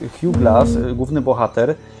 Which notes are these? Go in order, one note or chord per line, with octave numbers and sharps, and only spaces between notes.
A#3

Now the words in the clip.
Hugh Glass, y, główny bohater,